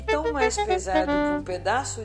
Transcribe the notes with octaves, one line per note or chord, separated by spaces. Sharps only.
A4
A#4
A4
G#4
F#4
D#4
D4